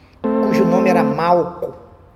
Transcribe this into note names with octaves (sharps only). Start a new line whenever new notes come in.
A3 C4